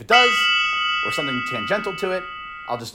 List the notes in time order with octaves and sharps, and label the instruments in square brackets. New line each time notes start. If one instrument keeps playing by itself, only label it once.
[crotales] D#6 F6 B6 C#7 E7 F#7